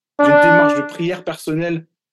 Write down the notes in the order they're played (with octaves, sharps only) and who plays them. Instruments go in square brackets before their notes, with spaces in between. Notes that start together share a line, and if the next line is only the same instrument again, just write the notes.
[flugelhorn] D4